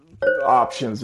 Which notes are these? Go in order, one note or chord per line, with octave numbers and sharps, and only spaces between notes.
C5 C#5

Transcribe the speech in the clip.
options.